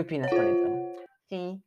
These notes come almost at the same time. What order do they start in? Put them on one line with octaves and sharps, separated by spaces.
C#5 F#5 F4 C5